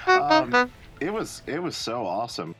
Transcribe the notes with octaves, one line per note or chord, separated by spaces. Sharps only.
F#4
D#4
B3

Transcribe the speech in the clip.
Um, it was it was so awesome.